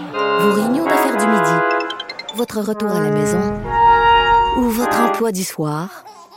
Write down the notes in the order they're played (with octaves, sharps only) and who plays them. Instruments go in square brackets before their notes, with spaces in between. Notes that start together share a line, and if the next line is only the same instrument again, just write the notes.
[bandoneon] C#3 G#3 C5 D#6 F6
D#2 C3 E3
C#4 D#4 E4 F#4 G#4 C#5
E4 F4 G#4 B4
[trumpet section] G#3
A#4 G#5 A#5
G#3 D4 D#4 F4 G4 G#4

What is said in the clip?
vos réunions d'affaires du midi, votre retour à la maison ou votre emploi du soir,